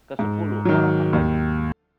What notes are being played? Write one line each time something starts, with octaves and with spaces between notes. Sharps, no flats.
G#2
D#3 F#3
D#2